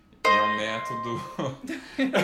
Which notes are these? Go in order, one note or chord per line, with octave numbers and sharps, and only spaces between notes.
C5 D#5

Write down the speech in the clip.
E é um método.